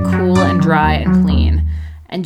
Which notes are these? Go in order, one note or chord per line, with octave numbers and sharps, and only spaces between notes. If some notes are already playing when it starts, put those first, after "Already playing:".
Already playing: F#2 D5
F#3
F#2 D5
D#3
D#2
F#3
D#2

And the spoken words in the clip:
cool and dry and clean, and